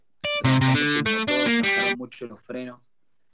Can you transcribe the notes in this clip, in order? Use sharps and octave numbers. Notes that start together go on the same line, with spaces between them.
D5
C3
C3
D3
A3
D4
A#3
G3